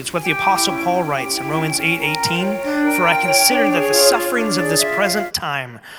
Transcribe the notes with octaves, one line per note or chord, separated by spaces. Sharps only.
G#5
G4 G5
E4
C#4 G5
C#4
G4
E4
C#4
C#4
A#4
F4
C#5
D4
A#4 G5
F4
C#5
D4
G#4 C#5
F4
C#5
D4
G#4 D5
F4 E5
C#5 F5